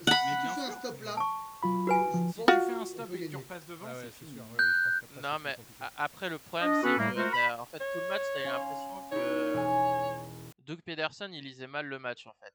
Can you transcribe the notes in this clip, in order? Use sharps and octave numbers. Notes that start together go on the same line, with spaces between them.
F#5 B5
A5 C#6
F#3 F4 B5
F#4 B4 G#5
F3
F4 F#4
F#6 G6
D4 D#5
B3 C#4 F#4 A4 B4
A2 G3 A3 A#3
G#3 A3 F4 F#4 A#4 C5
B5
C#5
C#4 F5 C6
D#4 E4 C#5
E1 G#5